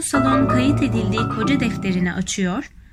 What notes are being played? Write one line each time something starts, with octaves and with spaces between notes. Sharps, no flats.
A#1 E5 E6
D#6
D5 D6
A2 F#3
D#5 D#6
A#1
A2 F#3
C#2 E6
D#6
C3 E3 G3 D6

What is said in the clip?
salon kayıt edildiği koca defterini açıyor,